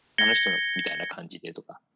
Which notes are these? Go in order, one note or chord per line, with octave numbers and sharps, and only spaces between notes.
G#6 A#6 C#7 G7